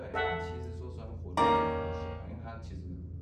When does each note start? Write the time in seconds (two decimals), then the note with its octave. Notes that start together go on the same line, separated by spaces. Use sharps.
0.14 A4 E5 F#5
1.37 D#3 A#3 C#4 D5 A#5